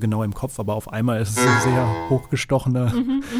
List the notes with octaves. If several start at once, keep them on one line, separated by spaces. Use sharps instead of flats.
B2
C#3
E2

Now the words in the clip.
genau im Kopf, aber auf einmal ist es so sehr hochgestochene mhm, mhm.